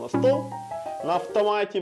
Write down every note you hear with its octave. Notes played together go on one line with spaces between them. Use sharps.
A#2 G3 C#4 G#5 B5
G#5 B5
G5 A#5
E5 G#5
D#5 G5
C#5 E5
A#4 C#5
G4 A#4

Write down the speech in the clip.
на стол, на автомате.